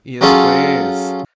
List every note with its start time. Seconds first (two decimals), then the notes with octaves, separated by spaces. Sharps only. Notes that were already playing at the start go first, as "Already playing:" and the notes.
0.21 F#3 C#4 F4 G#4 A4